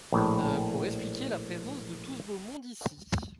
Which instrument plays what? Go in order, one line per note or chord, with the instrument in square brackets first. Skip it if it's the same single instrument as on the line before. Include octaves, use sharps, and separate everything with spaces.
[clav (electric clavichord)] A#1 A2